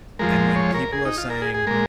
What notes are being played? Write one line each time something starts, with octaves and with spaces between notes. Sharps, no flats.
F2 F3 G#3 A#4
C#5
A#4
G#4
D#4
F4
A#4
G#4
G#4
A#2 G#3 A#4